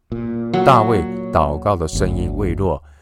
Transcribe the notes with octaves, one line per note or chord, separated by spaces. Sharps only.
A#2
F#3
G1 D2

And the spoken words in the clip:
大卫祷告的声音未落，